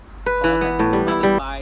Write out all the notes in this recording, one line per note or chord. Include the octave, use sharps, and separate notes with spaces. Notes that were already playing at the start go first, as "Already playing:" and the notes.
B4
E3
B3
A2
G3
E4
G3